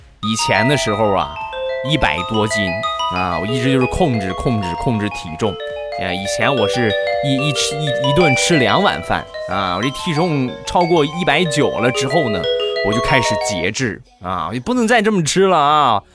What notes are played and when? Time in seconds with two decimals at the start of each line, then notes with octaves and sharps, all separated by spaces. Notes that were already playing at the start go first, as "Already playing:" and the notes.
0.23 D#6
0.39 A#5
0.56 E5
0.71 G5
0.88 D#6
1.04 A#5
1.21 C6
1.36 A5
1.53 C5
1.69 E5
1.85 C6
2.01 A5
2.18 D#6
2.34 B5
2.51 E5
2.67 G#5
2.83 D#6
2.99 B5
3.16 G#5
3.32 E5
3.48 G#4
3.64 B4
3.81 G#5
3.97 E5
4.14 F5
4.30 C#6
4.46 F5
4.63 A#5
4.78 F5
4.95 C#6
5.11 G#5
5.27 F5
5.44 A4
5.60 D5
5.76 G#5
5.92 F5
6.09 G5
6.25 D5
6.42 G4
6.57 B4
6.73 G5
6.90 D5
7.07 F5
7.22 D5
7.39 G4
7.56 A#4
7.71 F5
7.87 D5
8.04 B5
8.21 G5
8.37 B4
8.53 E5
8.69 B5
8.86 G5
9.02 E6
9.18 C6
9.34 D#5
9.51 G5
9.67 E6
9.83 C6
9.99 A5
10.16 F#5
10.32 A#4
10.48 C#5
10.65 A5
10.81 F#5
10.97 C6
11.13 G5
11.30 A#4
11.45 D5
11.62 C6
11.78 G5
11.95 G#4
12.10 E5
12.27 G#4
12.44 B4
12.60 G#4
12.76 E5
12.93 C#6
13.08 A#5
13.25 D#5
13.41 F#5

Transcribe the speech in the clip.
以前的时候啊，一百多斤啊，我一直就是控制、控制、控制体重。呃，以前我是一一吃一一顿吃两碗饭啊，我这体重超过一百九了之后呢。我就开始节制啊，你不能再这么吃了啊！